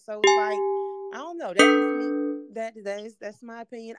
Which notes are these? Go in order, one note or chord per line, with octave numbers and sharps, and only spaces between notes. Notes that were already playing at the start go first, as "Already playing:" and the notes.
G4 G#5
D4 A4 B4 D#6 G6 C#7